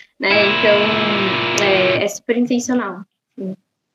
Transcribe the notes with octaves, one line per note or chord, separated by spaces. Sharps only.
A#2 E4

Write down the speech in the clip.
né? Então, é, é super intencional.